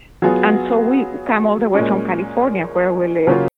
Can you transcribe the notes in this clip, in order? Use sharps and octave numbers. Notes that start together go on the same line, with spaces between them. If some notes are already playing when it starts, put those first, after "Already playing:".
F#3 B3 F4 G#4
A#2 G#3 C#4
C#3 F#3 A#3 C#4 F4